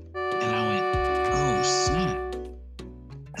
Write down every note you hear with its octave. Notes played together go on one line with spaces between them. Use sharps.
F#4 D5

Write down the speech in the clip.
And I went, "Oh snap!" I